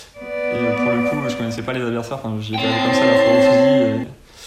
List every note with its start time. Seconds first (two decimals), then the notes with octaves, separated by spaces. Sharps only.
0.18 B3 D5
2.54 C4 C#5 G5 A5 C7